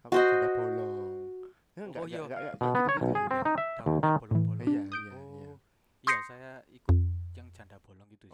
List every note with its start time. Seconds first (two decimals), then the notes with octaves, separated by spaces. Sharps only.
0.12 F#4 C5 D#5
2.36 F5
2.61 B2
2.75 B3
2.89 C#5
3.01 B1
3.15 G#4
3.31 C4
3.45 D#4
3.58 E5
3.86 D#2
4.03 D#3
4.31 A2 E3
4.67 D4
4.92 D#6 G6 D7
6.07 C6 D#6 G6 A#6 C7 C#7
6.89 F2